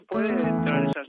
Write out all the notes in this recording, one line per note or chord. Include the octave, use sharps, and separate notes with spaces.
A3
B3
E3
E3
C#3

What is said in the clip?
puede entrar esas